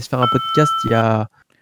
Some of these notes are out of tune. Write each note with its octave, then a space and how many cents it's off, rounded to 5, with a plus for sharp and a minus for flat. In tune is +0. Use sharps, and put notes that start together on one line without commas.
E6 +15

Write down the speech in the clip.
se faire un podcast il y a.